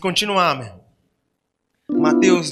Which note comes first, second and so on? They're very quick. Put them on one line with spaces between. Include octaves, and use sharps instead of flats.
D4 B3 F4 E4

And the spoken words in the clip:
continuar, meu irmão. Mateus